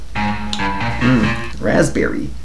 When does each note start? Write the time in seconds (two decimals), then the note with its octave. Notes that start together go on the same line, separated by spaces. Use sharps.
0.16 G#2
0.59 G2
0.80 A#2
1.01 B2
1.23 A#2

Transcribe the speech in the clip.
Mmm, raspberry.